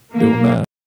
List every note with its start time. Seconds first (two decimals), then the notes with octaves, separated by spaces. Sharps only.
0.14 A#3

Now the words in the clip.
de una